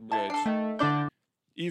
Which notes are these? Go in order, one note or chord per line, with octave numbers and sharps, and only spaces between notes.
E4 A5
D4 A4 C7
D#3 A3
D3 D4 E4 D5 G6